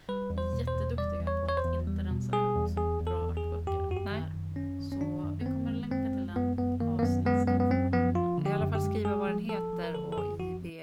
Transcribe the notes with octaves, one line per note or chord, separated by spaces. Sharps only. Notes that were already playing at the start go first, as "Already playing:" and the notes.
G3 B4
E2
C5
B2
C5
E2
G3 D5
E2
C#5
E2
C#5
C5
E2
G3
B2
G3 G#4
E2
E2 G#4
E2
A4
E2
G#4
E2
F#2 G4
F#2 F#4
G4
D#3
F#2
F#2 C#4
D#3
C#4
D#3 D4
F#2
B3
D#3 C4
G#3
F#2 C4
G#3
F#2 B3
F#2 B3
D#3 A#3
A#3
F#2 B3
G#3 B3
F#2 B3
B3
F#2 C4
F3 B3
F3 F4
D3
G4
F#2
G4
G#3
G#3 G#4
F3
F3 A4
F3
A#4
D3 A4
A4
F#2 G#4
F3 F#4